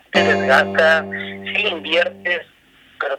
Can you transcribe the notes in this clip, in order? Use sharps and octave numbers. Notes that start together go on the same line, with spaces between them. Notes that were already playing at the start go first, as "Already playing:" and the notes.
G2 F4